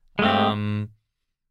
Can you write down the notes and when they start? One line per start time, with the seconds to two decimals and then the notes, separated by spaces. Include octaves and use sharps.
0.19 G#3
0.22 A3
0.25 C4
0.28 G4